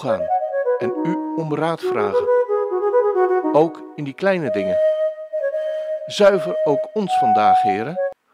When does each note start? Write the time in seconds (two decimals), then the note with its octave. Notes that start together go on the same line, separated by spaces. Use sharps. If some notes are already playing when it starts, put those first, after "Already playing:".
0.07 C#5
0.19 D#5
0.29 F#5
0.40 D#5
0.51 C#5
0.65 B4
0.80 F#4
0.95 D#4
1.82 F#4
1.96 G#4
2.12 B4
2.21 G#4
2.25 B4
2.48 G#4
2.70 F#4
2.80 G#4
2.92 B4
3.03 G#4
3.14 F#4
3.28 F#4
3.43 D#4
4.45 D#5
5.32 D#5
5.42 C#5
5.51 D#5
6.21 D#5
7.08 F#5
7.95 C#5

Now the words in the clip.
gaan en u om raad vragen. Ook in die kleine dingen. Zuiver ook ons vandaag, heren,